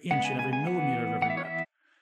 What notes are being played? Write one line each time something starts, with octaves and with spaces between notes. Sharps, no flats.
C#3 G#3 B3 F#5
G#5
G#5
G#5
E3 B3 F#5
E3 B3 E5 F#5
C#5
E5